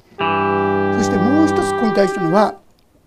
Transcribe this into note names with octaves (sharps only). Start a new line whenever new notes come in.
G2 E3 G4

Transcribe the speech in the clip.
そしてもう一つここに対してのは